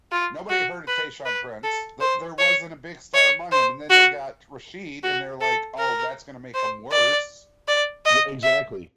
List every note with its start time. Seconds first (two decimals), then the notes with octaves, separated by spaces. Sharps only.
0.12 F4
0.49 F#4
0.88 B4
1.25 B4
1.63 A4
2.00 C5
2.39 C#5
3.14 C#5
3.52 C5
3.90 F#4
5.03 F#4
5.41 A4
5.79 A#4
6.54 C5
6.92 D5
7.68 D5
8.06 D#5
8.43 E5